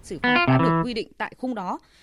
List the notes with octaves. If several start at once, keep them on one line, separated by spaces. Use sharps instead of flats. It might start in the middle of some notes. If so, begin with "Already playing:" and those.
B3
F4
C3
E3